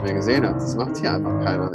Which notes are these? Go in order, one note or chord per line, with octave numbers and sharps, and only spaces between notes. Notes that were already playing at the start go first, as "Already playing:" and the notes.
Already playing: G#1
D#3
C2 C4
C2
C3
D#3
G#2
G#1
D#4
D#3 C#4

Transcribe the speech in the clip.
mehr gesehen hat. Das macht hier einfach keiner.